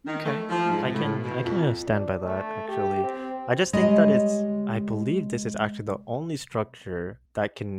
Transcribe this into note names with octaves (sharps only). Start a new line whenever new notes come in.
D#3
A3
F3
G#2
A2
B2
F2
D4
A3
G4
C4
G3 G#3 C#5 D#5